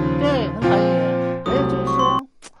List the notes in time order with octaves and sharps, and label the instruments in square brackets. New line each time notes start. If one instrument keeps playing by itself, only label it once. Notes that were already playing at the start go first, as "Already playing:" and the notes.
Already playing: [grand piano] D#2 C#3 F3 [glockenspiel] C6
[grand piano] A#2 F3 C4 F4
[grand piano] C2 C3 F#3 A3 [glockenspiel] D#6
[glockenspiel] C#6
C6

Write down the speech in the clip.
对，很考验演员。还有就是说，